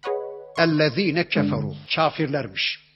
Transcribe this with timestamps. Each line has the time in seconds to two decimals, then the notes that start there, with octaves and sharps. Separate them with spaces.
0.03 G#4 B4 C#5 D#5 F#5 B5
0.56 C6 C#6
1.36 G2 D3 G#3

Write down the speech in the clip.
ellezine keferu. Kafirlermiş.